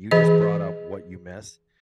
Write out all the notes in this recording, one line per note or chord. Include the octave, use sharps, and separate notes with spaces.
E3 G#4 D#5